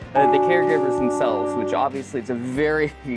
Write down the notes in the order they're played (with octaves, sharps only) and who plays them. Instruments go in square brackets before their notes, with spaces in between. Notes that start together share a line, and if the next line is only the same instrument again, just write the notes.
[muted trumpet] D4 [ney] F#4 [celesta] G#5